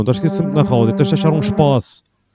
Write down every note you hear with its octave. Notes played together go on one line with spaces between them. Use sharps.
G3
G3
G#3
G3
G3
G#3
G3